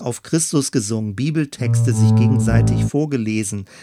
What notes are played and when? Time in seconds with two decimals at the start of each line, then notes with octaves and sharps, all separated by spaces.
1.59 A#2
1.92 A2
2.45 A1